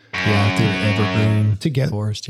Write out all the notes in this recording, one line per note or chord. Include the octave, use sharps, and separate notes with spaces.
F#2